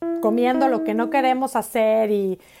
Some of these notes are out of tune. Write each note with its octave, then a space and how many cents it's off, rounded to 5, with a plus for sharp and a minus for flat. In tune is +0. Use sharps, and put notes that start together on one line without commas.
E4 +35
E4 -45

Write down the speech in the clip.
comiendo lo que no queremos hacer y